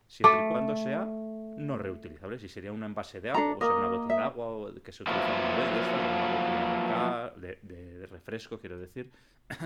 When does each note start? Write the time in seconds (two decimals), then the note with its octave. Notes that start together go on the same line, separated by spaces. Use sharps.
0.24 A3 D6
3.34 D4 A4 A#5
3.61 A#3 A#4 D#5
4.10 E5
5.07 F3 F#3 A#3 B3 E4